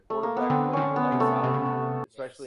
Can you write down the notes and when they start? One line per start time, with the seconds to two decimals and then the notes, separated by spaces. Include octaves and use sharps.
0.10 A3
0.23 A#3
0.37 B3
0.50 D3 C4
0.73 D#3 C#4
0.82 D3
0.96 B3
1.12 C3
1.20 A3
1.44 C3
1.54 C#3
1.66 C3